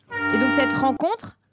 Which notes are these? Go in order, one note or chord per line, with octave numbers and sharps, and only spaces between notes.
G2 A#4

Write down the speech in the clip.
Et donc cette rencontre,